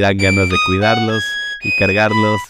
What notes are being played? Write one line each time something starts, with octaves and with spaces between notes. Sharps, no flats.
D7
D#6
F#5
G#6
D#7
B5